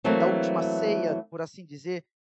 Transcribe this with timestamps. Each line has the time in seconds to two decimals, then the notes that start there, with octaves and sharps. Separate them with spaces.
0.04 E3 F#3 A3 A#3 C4 E4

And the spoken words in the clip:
da última ceia, por assim dizer,